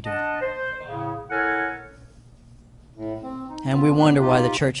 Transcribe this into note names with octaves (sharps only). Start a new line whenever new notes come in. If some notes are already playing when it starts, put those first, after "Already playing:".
D4 D#5 F#5 A5
C5
A2 C#3
E4 A4 A#4 C#5 F#5 G#5
A2
C4
D#4
B3 C4 F4
B3 D4
D#4 F4 G4